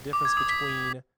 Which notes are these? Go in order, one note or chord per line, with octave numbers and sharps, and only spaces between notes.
D6
G#6
D#6
B6